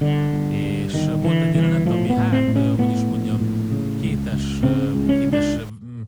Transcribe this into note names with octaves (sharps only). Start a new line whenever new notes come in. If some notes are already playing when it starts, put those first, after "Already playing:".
G1 D3
G1
G2
G1 D#3
D3 E3
G1 E3
A2 F3
B3
A2
C4
A2
C#4
A2 B3
A#1
A2
C#3
C#2
C#2
C#3 C4
C#2
C#4
C#2
D4